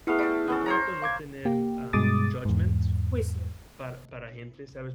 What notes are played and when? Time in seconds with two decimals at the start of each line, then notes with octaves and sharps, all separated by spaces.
0.07 A3 B3 E4 G#4 F5
0.19 G3 A4
0.48 B3 C#4 A4
0.66 C5 C#5 A#5
1.02 F5 D6 G#6
1.45 A#3 G4
1.93 G2 B2 G#3 D6 D#6 A6
2.45 E2 G#2